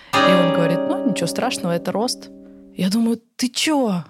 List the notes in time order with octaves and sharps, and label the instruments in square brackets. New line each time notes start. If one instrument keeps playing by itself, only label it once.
[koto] G3 C#4 D#4 G#4 D5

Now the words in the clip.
и он говорит, ну, ничего страшного, это рост. Я думаю, ты чё?